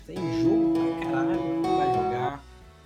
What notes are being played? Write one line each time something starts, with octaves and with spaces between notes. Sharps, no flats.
E3 E4
C#3
E3
C#3
E3
G#2 F#4
G#2